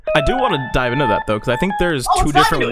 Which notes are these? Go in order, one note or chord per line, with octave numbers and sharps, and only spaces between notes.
D#5
E5
F#5
G#5
A5
A5
G#5